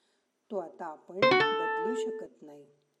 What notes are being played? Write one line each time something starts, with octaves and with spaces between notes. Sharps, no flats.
C5
F#4
A4